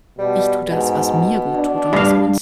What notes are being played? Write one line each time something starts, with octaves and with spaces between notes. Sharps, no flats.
B2 G3
G#2 B2
D4
G2 F5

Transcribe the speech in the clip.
ich tue das, was mir gut tut und was uns